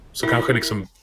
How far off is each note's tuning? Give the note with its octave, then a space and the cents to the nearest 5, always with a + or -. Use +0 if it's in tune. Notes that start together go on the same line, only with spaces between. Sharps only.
E4 +0 A#4 +0 E5 +0